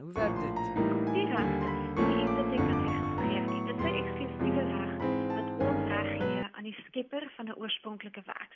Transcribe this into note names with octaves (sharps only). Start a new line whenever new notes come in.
A#1 A2 F3 C#6
C6
A#5
A2 E3 G3 A#3 D#4 A#5
G#5
D#2 D3 G3 G#5
C6
B5
A#1 A#2 F3 A3 C#4 C#6
D6
G1 F2 D3 F3 C#6
D6
C#6
C#6
A2 F#3 B3 A#5
C#6
E2 B2 G3 B3 C6
F2 C3 F3 G#3 C#4
G#2 E3 G#3 C4 B5
A5
G1 G2 D#3 G#3 C#4 G#5
D5
B2 F#3 B4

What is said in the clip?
Hoe werk dit? Kopiereg is nie iets wat jy kan registreer nie. Dit is 'n eksklusiewe reg wat ons reg gee aan die skepper van 'n oorspronklike werk.